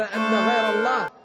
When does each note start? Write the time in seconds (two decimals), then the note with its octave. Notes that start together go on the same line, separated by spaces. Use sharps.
0.13 A3 D4 A4 C5 F5 A5
0.65 A#4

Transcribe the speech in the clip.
أن غير الله